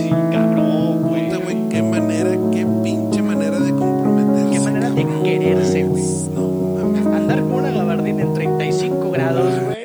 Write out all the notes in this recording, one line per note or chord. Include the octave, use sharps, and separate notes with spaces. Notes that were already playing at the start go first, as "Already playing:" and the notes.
Already playing: E3 A3 D#4
E3
A3
D#4
E3
E3
F#3
A3
A2
D#4
F#3
A3
A2
D#4
G#3
C#4
C#3
F#4
G#3
C#4
C#3
F#4
D#3
F#3
F#2
F#2
D#3
F#3
F#2
F#2
G#3
D#4
D#3
F#4
G#3
D#4
D#3
F#4
F#3
C#4
C3
F#4